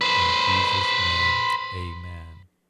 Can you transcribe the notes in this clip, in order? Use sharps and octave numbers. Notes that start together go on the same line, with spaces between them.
B4 C5